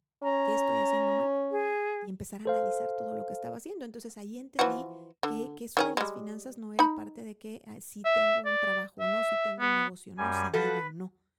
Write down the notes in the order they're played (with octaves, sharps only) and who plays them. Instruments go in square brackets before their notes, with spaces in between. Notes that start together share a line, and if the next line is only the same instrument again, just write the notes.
[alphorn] C#4 [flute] A#5
[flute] G#4
[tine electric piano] A4 C5 F5
[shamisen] E3 F3 F#4
D3
D#3 C#4 G#4
G3 G#3
D#4 B5
[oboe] E5
D5
E5
B3
[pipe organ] F#2 G3 G#5
[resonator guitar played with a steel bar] F3 F#4 A4 [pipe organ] B4